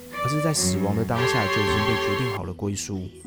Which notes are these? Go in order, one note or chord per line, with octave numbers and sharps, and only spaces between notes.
D5
F#2
G4 A4 C#5 C6